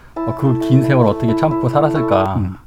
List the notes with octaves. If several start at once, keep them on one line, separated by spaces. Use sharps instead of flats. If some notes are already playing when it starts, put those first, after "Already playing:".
E4 A5
A3
A3
E4
A3
E4
E4
A3
A3